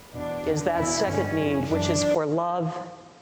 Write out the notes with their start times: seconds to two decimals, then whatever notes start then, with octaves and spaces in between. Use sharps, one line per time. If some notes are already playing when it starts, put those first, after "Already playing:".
0.13 E2 B2 D4
0.44 E2 D3
0.75 E2 B2 E4
1.06 G2 D3 C#4
1.38 F#2 C#3 E3
1.68 F#2 E3 D4